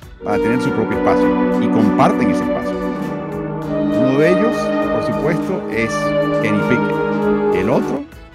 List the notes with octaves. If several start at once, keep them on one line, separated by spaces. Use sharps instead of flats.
F#3 B3 D4 A#4
B4
D5
D#3 G#3 D4
D#5
D#3 G#3 D4 D5
A#4
G#4
F#4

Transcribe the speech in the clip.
para tener su propio espacio y comparten ese espacio. Uno de ellos, por supuesto, es Kenny Pickett. El otro,